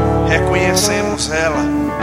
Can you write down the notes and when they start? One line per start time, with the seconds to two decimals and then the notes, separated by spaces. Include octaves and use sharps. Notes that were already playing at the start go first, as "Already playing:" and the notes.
Already playing: E3
0.35 F#3
0.81 G#3